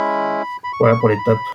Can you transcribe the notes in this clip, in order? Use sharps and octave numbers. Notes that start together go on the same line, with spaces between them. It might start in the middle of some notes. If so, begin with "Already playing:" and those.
Already playing: G#3 C#4 E4 B5
B5
C#6
B5
C#6
B5
A#5
B5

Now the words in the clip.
Voilà pour les tops.